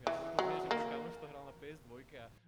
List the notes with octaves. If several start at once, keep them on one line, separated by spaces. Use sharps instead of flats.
E3
F#3
A#3